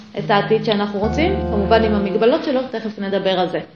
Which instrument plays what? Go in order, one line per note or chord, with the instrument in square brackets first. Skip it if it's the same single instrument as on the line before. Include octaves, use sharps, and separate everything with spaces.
[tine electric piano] D#3
[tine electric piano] D#2 A3 F#5 [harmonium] F3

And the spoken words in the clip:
את העתיד שאנחנו רוצים, כמובן עם המגבלות שלו, תכף נדבר על זה.